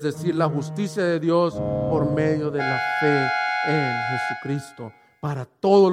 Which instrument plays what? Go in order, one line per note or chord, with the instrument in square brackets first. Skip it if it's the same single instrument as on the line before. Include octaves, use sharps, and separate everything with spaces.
[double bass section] D#3
[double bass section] A#1 D#2 C#3 [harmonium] G#2 G#3
[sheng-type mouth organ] F5 F#5 G#5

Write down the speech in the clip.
decir, la justicia de Dios por medio de la fe en Jesucristo, para todos